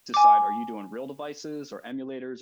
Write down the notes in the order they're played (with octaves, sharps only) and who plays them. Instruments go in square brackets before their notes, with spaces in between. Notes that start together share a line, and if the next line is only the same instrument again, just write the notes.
[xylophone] G#5 D6